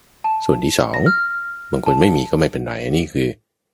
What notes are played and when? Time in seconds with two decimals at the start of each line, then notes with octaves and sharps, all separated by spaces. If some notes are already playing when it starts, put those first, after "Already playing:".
0.24 A5
0.94 A#6
1.06 F6
1.86 A5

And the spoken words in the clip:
ส่วนที่สองบางคนไม่มีก็ไม่เป็นไรอันนี้คือ